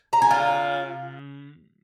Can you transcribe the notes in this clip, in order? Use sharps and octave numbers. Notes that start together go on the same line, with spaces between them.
A#5
G#5
F4